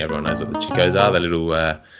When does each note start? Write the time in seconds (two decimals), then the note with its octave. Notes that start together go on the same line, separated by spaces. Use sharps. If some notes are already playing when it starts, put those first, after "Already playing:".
0.09 A3 B4
0.26 A1 D5
0.55 D#4
0.71 C3 C#4 F#5 G#5
0.99 A#3 F#4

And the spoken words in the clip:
everyone knows what the Chicos are. They're little, uh,